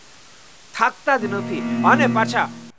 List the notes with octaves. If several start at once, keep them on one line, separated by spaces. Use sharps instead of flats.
B2 E3 A#3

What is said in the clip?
થાકતા જ નથી. અને પાછા